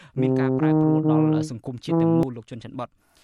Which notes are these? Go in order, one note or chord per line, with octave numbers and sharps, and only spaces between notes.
C3
D#3
D#3
E3